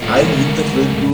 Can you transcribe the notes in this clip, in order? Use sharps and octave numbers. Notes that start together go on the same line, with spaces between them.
A2 A3 F4
G#3 A3 A4 A#4